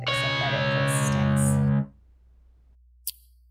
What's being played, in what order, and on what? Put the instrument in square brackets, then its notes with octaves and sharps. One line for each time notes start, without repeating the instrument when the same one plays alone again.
[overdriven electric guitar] C#2 C#5